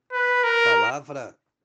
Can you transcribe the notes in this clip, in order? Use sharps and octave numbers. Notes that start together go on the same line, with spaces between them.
B4
A#4